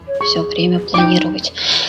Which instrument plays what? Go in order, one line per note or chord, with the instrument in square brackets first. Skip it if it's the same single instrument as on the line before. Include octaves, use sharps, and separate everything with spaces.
[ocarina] C#5
[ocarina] G#4 [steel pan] C#6
[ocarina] D#4 [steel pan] G5 D6